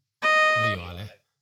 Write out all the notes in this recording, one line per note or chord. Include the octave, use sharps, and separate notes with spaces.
D#5